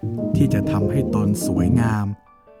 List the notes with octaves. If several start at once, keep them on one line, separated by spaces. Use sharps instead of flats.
A#2
G#3 D#4
C2
C3 G#3 D#4
D#3
G#3 F4 G#4 C5
D#2
D#3 A#3 D#4 A#4
F3
G#3 C4 D#4
F2
C3 G#3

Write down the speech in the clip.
ที่จะทำให้ตนสวยงาม